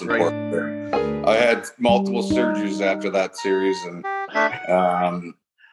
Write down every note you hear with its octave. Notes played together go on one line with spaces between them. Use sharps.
A2 D4
D2 G#4 A#4 B4 G#5
G3
D#4
A#5
G4
A3 D4 E5
F#5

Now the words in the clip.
That's important right. thing. I had multiple surgeries after that series, and um,